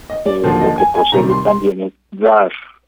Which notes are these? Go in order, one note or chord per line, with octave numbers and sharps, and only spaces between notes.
D#5
D5
D#2 D3 F3 A#3 C5
D#5
G#5
G#5
C3 D#3 G3 A#5
C6
C6